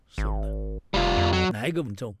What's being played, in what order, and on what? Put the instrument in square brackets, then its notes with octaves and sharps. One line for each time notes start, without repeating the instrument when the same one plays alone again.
[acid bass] G#1
[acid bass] F1 [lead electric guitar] G3 F4
[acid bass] F2
[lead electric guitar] F#3